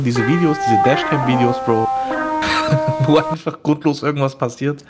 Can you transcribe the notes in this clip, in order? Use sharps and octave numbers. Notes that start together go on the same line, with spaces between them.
G4
G4
F4
D#4
D4
A#3
C4
D#4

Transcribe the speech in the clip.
diese Videos, diese Dashcam-Videos, Bro, wo einfach grundlos irgendwas passiert.